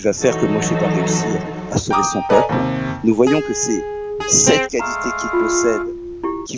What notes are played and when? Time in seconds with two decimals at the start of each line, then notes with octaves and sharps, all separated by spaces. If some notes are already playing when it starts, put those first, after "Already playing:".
0.18 E3 F#3 D#4 F#4 A4
1.91 G5 A#5 D6 D#6
2.29 A4 B4 D5 D#5 G#5 A#5
2.49 D#2 C3
3.27 G#4
4.20 G#4
4.46 C4
4.79 G#3 A3 F5 A#5
5.33 F4
6.23 E4 G4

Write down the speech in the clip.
va faire que Moshe va réussir à sauver son peuple. Nous voyons que c'est cette qualité qu'il possède qui